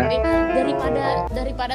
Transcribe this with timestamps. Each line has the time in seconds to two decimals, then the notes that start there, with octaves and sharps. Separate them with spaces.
0.04 A3
0.24 E4
0.49 F4
0.64 C#3
0.84 D#3
1.03 F3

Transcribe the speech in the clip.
Jadi daripada daripada